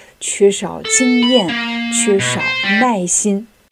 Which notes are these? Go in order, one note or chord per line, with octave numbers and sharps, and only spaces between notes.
A4
B5
A#3
B2
C5
G3